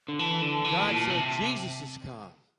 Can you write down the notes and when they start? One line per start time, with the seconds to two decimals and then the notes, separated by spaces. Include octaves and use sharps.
0.08 D3
0.19 E3 A5
0.42 D3
0.65 E3
0.80 A2
0.87 A#2
1.10 C3